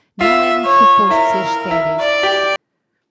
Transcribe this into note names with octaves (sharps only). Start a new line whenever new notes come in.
F4 E5 F5
C#5
E4 A#4 E5
E4 E5
D5
G4 G5